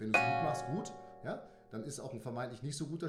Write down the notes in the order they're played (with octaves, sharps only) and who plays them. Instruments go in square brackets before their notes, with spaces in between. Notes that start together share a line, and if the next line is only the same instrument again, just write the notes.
[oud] A#2 G3 F5 [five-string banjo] C#4 F#4 [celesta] D#7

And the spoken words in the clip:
Wenn du es gut machst, gut, ja, dann ist auch ein vermeintlich nicht so guter